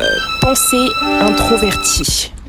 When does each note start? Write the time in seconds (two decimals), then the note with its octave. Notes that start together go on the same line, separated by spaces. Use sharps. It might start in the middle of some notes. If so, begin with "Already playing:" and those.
Already playing: G6
0.28 E6
0.99 D4 G4